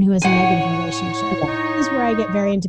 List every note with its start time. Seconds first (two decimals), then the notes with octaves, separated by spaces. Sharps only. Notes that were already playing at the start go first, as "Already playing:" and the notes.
0.22 A2 C#5 F#5 G#5
1.48 D#4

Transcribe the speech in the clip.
who has a negative relationship. Yeah. This is where I get very into